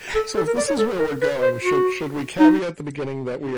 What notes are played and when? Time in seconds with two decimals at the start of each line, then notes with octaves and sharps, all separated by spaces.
0.15 A4
0.37 A4
0.47 A#4
0.58 D5
0.68 C#5
0.78 A4
1.00 A#4
1.21 B4
1.42 C5
1.64 F#4
2.40 D#4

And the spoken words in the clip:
So if this is where we're going, should should we caveat the beginning that we